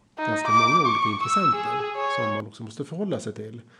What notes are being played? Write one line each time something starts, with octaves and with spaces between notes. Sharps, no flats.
D#4
D6
C#6
E6
G#4
C#5